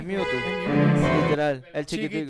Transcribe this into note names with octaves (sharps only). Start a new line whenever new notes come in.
G#4 B4
D3 F3 G#3
E2 C3 F#4 B4 C5